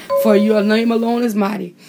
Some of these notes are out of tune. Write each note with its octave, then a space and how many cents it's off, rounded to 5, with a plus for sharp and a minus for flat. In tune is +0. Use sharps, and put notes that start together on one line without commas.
C#5 +0 C6 -40